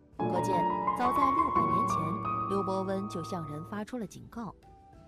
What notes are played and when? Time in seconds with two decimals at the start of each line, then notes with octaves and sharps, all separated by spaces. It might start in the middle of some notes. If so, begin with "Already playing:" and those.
0.19 A#2 F#3 A3 D4 G#5
0.36 A#5
0.53 A#5
0.70 B5
0.87 C6
1.05 C#6
1.16 C#6
1.22 C6
1.39 C6
1.56 A2 F#3 A#3 C#6
1.90 D6
2.25 D#6